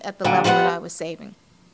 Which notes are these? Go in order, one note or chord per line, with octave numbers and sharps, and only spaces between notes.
A#2 D3 G3
F3 G3 B3 D5 F#5